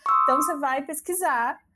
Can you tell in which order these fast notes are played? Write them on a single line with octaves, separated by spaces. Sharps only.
C#6 E6 C6 D#6